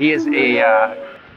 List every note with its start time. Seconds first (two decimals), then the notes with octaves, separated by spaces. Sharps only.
0.14 E4
0.24 D4
0.34 A#4
0.44 B3
0.54 C#5